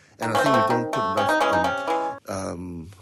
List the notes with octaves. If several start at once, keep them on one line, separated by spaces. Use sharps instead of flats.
D#3
C#4
C4
A3
C4
D#3
A3
C3 C#4
D#4
E3 G#3 C#4
D#4
C3 C#4
E3 G#3